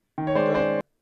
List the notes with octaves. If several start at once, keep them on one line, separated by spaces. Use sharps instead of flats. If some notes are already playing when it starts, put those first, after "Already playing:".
D#3
C#5
G#3 C5 D5
C#4 C5 D5